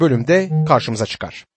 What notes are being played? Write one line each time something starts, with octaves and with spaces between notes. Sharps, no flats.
C3
D#3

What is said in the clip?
bölümde karşımıza çıkar.